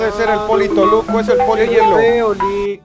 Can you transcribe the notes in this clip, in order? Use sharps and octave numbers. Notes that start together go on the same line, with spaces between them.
G#5
G4
E4
C#6
G#3
B4
G5
A#4
A5
A#3
B5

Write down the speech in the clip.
de ser el poli no, no. Toluco, es el poli feo, Lick.